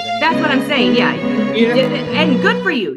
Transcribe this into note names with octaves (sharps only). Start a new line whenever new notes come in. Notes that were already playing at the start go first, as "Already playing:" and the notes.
Already playing: F5
C#3 G#3 B3 D#5
D#3 F#3 B3 B4
C#3 G#3 B3 C#5
D#3 G#3 B3 B4
B2 F#3 A#3